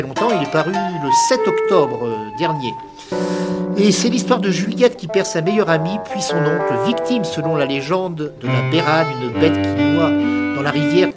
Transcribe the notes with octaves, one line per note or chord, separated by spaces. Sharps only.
E4 C5 A5 C6
C#5 D#5 F5
G4
G5
F4 F5 A5
A#5
A4
A5
F3 F#3 D4 B4
A3
F4
F#2
C4
D3
G3
E3
E3
C3
A4
G2
D4
B3
D4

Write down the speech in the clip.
longtemps, il est paru le 7 octobre euh, dernier. Et c'est l'histoire de Juliette qui perd sa meilleure amie, puis son oncle, victime selon la légende de la Bérane, une bête qui noie dans la rivière